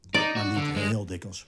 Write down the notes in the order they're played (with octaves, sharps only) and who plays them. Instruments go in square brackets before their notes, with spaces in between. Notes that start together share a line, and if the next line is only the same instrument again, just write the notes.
[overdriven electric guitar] D#4 [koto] D5
[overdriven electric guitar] F#4
D3
G#3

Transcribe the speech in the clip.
Maar niet heel dikwijls.